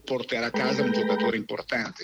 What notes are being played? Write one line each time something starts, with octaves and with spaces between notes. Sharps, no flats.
G#3 A3 B4 G5 A#5